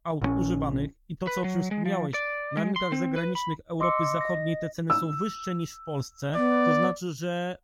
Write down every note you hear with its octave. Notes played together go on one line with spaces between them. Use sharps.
A#1 D#3 C#4
B4
F#3
G#3
F3
D5
G#3
C6
C4
B4
B5
D#5 C6 D6 E6 C#7
D#5 A#6
E6
B3 D5